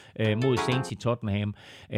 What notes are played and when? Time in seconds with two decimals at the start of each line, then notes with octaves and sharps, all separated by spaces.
0.25 A2
0.41 A4
0.57 F#3 C#4 E4 G#4
0.72 F3 C4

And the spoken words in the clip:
øh, mod Saints i Tottenham.